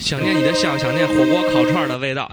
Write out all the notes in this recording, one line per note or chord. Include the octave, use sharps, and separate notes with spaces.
D#4 C5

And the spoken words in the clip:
想念你的笑，想念火锅烤串的味道。